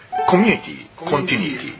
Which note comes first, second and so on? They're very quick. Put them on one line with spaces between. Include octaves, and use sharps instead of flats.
F#5 G5 A4 A5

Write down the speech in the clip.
community continuity。